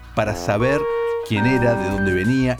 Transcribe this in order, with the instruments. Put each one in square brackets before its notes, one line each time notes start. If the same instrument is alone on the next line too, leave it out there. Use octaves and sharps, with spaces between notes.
[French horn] F2
[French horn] A#4 [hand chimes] C#6
[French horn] G3 [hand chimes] C4 A#5 G6
[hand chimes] G6